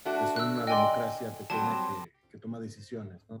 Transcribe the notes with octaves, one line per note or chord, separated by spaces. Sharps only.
A3 D4 F#4
E6 F#6
D5 D#5 G5 G#5 C6
F#3 G3 C4 A5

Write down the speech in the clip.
que, son una democracia pequeña que, que toma decisiones, ¿no?